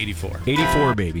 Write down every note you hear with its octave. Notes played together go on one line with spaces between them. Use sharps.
C3 F3 B4 B5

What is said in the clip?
84. 84, baby.